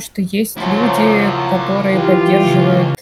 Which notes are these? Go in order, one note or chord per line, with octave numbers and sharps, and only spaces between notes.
F3 F#3 E4 C5
E3 F4 G4
C#2